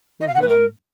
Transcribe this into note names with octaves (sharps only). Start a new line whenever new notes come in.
D#5
F5
F#5
B4
A#4